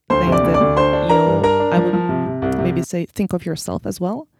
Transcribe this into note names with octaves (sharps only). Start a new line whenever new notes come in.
D2 C5 C6
C3
D5 D6
D2
D5 D6
D2
D4 C5 C6
D4
D4 A#4 A#5
G2
D4 A#4 A#5
D4
F3
F3
C3
C3
C2
C3